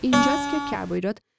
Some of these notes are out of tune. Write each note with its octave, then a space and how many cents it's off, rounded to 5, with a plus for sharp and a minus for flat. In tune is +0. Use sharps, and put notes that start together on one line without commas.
C#4 +45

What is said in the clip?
اینجاست که کربوهیدرات